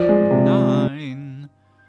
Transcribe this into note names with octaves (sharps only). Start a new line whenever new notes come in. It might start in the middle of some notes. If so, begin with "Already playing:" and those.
Already playing: F3 D5
G#3
C3